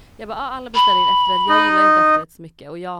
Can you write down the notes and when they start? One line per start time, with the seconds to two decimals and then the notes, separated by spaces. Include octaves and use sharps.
0.75 B5
1.49 D#4 D#5